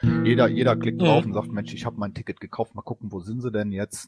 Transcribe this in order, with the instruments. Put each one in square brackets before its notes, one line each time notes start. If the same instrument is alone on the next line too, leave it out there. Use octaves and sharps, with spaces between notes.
[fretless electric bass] A#2 E3